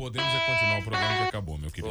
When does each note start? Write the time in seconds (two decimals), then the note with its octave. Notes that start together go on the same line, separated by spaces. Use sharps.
0.18 E4
0.94 F#4
1.02 E4
1.10 F#4